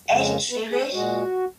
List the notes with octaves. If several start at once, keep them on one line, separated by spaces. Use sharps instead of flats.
F2 C#3 G#3
A#3
B3
G#4
A#2 G#3 F#4